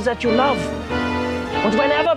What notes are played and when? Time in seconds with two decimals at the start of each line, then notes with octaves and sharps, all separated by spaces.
0.25 B2 A3 D4 D5
0.89 E2 B2 B3 D4 F4 B4
1.52 E2 B2 B3 D4 F4 A4